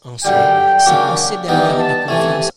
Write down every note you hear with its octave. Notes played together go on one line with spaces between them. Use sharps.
F#2 D3 G3 G5
C#3 F#3 A#3 D4
E3 G3 B3 D#4 G5
A5
C3 E3 A3 G#5